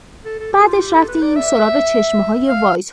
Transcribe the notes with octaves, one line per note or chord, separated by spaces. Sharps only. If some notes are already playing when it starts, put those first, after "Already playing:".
A4
A4
G4
F4
G4
A4
B4
D5
E5
F5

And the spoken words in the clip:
بعدش رفتیم سراغ چشمه های وایس